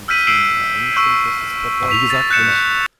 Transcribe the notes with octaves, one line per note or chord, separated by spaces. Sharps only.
E6 F6 G6 B6 D#7 F#7
E6 C7 D7 E7 F#7
C#6 E6 D#7
C#6 B6 F7
A6
F#6 G6 C#7 E7